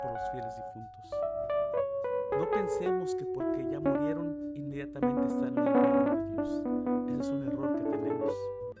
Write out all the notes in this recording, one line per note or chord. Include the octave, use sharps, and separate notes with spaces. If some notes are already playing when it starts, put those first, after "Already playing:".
Already playing: C#5 F#5 G#5
F#5
D5
E5
D5
B4
C#5
B4
G#4
A4
G#4
F#4
E4
C#4
D4
B3
C#4
B3
D4
C#4
B3
C#4
D4
E4
D4
B3
B3
C#4
D4
D4
E4
A4
G#4
A4
C#5
B4